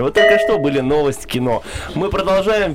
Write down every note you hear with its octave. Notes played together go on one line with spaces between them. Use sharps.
G#4 D#5 E5 A#6 B6 F#7